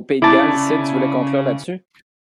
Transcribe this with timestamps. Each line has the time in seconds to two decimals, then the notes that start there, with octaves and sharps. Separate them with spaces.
0.22 C#3 E4 D5 A5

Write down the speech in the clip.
Pays de Galles, Sid, tu voulais conclure là-dessus?